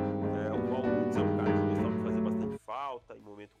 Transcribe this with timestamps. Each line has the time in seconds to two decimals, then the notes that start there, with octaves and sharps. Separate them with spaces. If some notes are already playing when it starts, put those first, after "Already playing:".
Already playing: G2 D#3 G#3 C4
0.22 G2 D#3 G#3 C4
0.53 A#2 G3 B3 D4 F#4
0.84 A#2 G3 B3 D4 F#4
1.15 G2 D#3 G#3
1.46 G2 D#3 G#3
1.77 A2 F#3 A3
2.07 A2 F#3 A3
2.43 C#3